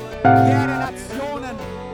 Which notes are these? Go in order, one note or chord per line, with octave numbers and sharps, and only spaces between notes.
A2 C3 F5 F#5